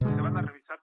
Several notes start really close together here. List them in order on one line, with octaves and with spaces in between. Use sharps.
B2 G#3 D3 G#2